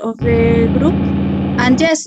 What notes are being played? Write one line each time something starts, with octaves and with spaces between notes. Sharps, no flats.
E2 G2 C#3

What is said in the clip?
of the group. And yes,